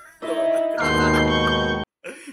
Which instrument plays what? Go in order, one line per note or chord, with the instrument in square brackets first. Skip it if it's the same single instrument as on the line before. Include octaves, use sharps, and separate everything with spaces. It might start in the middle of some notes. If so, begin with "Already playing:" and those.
[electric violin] D#4 E4 [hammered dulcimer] D#5 E5
[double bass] D#2 [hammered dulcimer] G#2 C6 [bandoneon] B2 D#3 [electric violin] G6 C7
[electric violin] C#6 G6